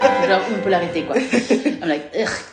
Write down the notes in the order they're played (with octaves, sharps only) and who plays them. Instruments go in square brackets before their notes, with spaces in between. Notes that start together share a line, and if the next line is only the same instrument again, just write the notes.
[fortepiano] G2 G5 B5 [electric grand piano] B4 C5